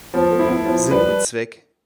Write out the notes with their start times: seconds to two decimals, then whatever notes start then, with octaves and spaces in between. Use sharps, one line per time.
0.14 F3 B3
0.31 A3
0.39 E4
0.48 B3
0.65 F3
0.91 G3 B4